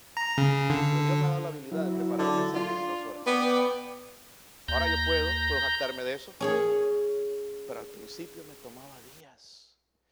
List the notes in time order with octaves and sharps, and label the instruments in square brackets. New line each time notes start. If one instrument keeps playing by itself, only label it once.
[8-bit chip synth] A#5
C#3
D3
[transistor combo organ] F#3 E4
[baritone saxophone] D3
[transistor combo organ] D4 [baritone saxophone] F4
[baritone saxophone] B3 [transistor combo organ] D5 G5 D6
[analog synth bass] D#2 [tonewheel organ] A#5 G6
[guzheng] C#4 G#4 C#5